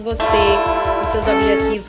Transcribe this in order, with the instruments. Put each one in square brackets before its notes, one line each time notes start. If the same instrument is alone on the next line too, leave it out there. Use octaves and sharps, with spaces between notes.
[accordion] G3 E4 F4 [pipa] A3
[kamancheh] C#4 A4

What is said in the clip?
em você, nos seus objetivos,